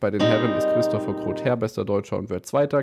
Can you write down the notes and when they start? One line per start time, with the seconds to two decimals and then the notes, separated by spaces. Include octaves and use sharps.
0.19 A#2 D#3 G3 G#3 C4 D#4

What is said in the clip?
Bei den Herren ist Christopher Kroth-Herr bester Deutscher und wird Zweiter.